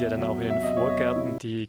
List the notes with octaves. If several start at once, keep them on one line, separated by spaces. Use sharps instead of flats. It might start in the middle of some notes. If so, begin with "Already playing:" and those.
Already playing: E2 E5
F#3
C3 E5
D#5
C#5
E1
D#5
C3 E4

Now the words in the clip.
ja dann auch in den Vorgärten die